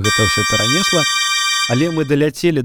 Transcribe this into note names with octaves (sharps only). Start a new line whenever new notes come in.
D6 G6 A#6